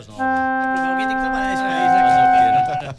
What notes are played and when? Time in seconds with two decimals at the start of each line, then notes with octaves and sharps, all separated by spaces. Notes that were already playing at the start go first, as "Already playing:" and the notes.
0.18 C4
1.79 F#5